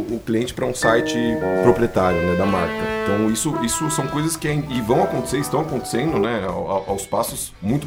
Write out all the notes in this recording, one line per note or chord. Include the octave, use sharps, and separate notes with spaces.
D#3 A6
F#2 A#4
C5
A3
E4
D4 E5
E3 A#3 E4 G5
B3 D4
F#5
G3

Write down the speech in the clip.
o cliente para um site proprietário, né, da marca. Então isso, isso são coisas que e vão acontecer, estão acontecendo, né, aos passos muito